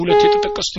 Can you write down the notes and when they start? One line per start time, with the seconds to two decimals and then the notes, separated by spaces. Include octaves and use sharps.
0.10 G#4